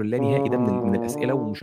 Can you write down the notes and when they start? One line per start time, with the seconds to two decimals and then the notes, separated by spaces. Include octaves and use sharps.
0.18 C#3
0.49 B2
0.81 A#2
1.12 D3